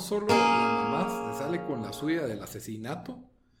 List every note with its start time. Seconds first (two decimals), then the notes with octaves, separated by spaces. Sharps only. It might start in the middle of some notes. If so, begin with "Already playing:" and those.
0.29 A#3 C#4 G#4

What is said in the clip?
solo la mamá se sale con la suya del asesinato,